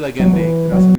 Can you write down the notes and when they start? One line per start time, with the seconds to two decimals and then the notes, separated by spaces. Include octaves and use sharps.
0.20 F#3
0.33 E3
0.72 F#3